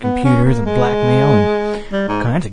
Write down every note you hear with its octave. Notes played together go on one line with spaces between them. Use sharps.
B3
C#4
A#3
G#3
G3
G#2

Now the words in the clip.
computers and blackmail and all kinds of